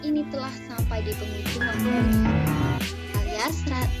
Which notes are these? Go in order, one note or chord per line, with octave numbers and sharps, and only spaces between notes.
D1
G#6
A2
B3
A3
G#1
A#1
C2